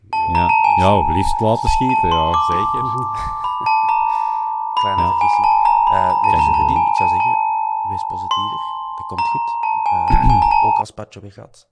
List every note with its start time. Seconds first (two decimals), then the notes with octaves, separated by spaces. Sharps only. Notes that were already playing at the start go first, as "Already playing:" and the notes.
0.13 A5
0.35 A#5
0.49 A5
0.64 G#5
1.67 A5
1.89 A5
2.12 C6
2.34 D6
3.44 B5
3.66 A5
3.89 A#5
4.77 B5
4.98 A#5
5.21 G#5
5.33 G#5
5.44 A5
5.65 A#5
5.87 B5
6.10 A#5
6.24 A5
6.39 A#5
6.54 A5
6.76 G#5
6.98 A5
7.20 A5
8.31 C6
9.18 A#5
9.63 A5
9.86 G#5
10.08 A5
10.30 G#5
10.42 A#5
10.51 A5